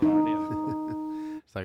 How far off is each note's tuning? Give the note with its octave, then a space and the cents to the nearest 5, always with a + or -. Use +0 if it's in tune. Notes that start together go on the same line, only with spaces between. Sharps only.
D#4 -5